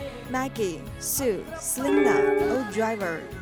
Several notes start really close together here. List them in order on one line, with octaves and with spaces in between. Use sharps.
G4 D4 G#4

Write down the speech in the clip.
Maggie、Sue、Selina、Old Driver。